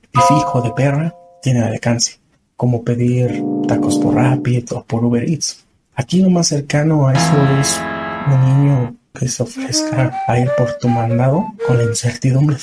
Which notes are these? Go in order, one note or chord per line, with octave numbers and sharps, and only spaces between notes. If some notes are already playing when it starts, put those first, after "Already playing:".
C5 F5 B5 D#6
B2 D3 G#3 A#3 D4
G#1 F2 E3 G#3 A3 E4 F5 G#5
C4
D#4
G5
D5
G5
C#5
A5
A#4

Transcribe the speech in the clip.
pifijo de perra tiene al alcance, como pedir tacos por Rapid o por Uber Eats. Aquí lo más cercano a eso es un niño que se ofrezca a ir por tu mandado con la incertidumbre